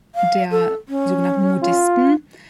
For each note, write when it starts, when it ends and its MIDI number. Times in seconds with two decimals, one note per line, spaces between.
0.15 0.44 77
0.51 0.74 69
0.89 1.77 61
1.62 2.14 65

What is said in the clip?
der sogenannten Modisten.